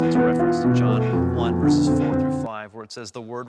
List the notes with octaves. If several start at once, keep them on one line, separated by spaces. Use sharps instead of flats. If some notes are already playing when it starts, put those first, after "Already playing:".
Already playing: E3 B3
B3
F4
B2
A3
F2
F3
D3
C4
C4